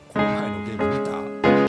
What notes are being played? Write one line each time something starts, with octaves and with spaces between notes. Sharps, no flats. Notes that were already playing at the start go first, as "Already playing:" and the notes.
G#3 D#4 G#4
G#3 C#4 G#4
C#3 G#3 B3 F4 G#4